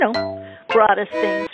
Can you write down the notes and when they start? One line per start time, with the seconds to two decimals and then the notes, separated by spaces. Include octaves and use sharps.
0.14 G2 E5
0.69 A4 C5 F5
1.12 E4 B4 D#5